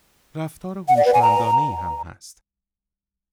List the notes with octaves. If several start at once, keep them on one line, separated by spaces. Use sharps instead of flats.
F#5
D5
B4
G#5
A#5